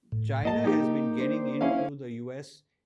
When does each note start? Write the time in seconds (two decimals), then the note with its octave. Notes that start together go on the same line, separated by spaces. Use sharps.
0.12 A2
0.45 A#3 D#5 A5
0.65 D#4 G4
1.20 A#3 D4 C5
1.61 C#4 E4 F5